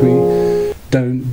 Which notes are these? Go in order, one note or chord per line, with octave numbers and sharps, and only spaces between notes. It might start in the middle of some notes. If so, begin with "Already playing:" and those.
Already playing: A#2 F3 G#4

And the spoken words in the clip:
we don't